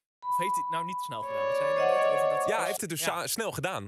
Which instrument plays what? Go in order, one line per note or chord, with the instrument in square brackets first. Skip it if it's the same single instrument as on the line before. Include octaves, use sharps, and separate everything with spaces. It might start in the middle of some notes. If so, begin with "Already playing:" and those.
[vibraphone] B5
[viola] C#5 D5
[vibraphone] C5 D#5 F#5